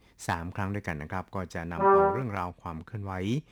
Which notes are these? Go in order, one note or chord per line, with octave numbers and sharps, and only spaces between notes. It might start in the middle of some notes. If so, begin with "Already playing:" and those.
G3